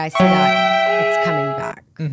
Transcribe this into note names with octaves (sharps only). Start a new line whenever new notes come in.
F#3 E5 G5 C#6
G#4